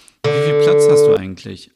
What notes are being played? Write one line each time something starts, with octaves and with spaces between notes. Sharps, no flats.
D3